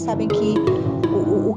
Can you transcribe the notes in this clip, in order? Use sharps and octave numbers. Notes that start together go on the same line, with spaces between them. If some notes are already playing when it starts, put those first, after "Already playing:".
Already playing: E3
F#1
F#1 G#4
F#1
E4
A1 F#4
A1
G#2 E4
G#2